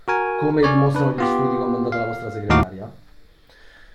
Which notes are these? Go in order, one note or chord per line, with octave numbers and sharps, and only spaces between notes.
F#4 A#4 G#5
C#4 C#5 D5
D4 B4
B3 F4 G4
F5
D#2 A2 D#4 F#4 F5 D6